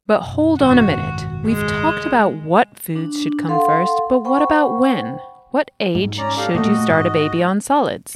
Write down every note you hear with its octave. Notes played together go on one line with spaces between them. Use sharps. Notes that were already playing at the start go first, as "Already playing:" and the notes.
F#2 B2
G#1 C#2 F#4
G#3
D4
A4 F5 F#5 C6
C5 F#5 G5 B5 C#6
G#2
C#4 D5 A#5
G4 A4 F5
A#2 A3 F#4 D#5
G#2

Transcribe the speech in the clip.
But hold on a minute. We've talked about what foods should come first, but what about when? What age should you start a baby on solids?